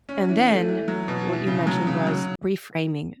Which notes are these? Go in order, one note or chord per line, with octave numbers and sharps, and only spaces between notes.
C#4
E3
A3
E3
F#3
B2
E3
C#3
F#3
C#3
F#3